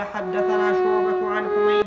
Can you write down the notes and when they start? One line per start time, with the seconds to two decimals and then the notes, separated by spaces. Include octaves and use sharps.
0.24 F#4
1.48 G#4